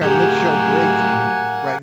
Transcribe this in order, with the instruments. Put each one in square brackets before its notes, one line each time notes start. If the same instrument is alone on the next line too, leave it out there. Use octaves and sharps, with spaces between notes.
[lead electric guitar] A2 F#3 [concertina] A#3 F#5 G#5 [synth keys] G4 G#4 G6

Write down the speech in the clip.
our mid-show break right